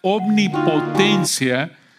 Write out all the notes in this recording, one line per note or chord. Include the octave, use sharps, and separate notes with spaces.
D3 A#3 F#5
D#4 F4 F#4 G5
G3 F4 G#5 C#6 A#6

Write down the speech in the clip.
omnipotencia